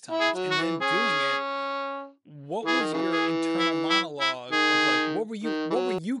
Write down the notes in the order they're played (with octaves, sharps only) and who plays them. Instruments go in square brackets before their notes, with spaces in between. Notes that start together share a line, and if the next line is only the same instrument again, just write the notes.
[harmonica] E4
[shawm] G#4
[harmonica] F#3
[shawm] F#4
[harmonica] E3
[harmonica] C#4 [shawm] G#4
[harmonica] E3 [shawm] G#4
[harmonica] D#3
C#3 E3
[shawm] G#4
E4
E4
E4
[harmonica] D#3 [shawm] G#4
[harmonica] D#3
E3
F#3